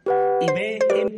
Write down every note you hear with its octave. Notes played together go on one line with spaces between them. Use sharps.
G4 B4 F#5
C5
C5
G4 B4 D5